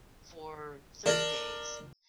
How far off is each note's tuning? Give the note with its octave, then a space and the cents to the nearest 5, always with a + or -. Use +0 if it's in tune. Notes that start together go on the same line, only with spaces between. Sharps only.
D4 +20 A#4 +0